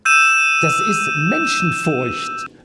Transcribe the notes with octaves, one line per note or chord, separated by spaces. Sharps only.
E6 G6 D#7 E7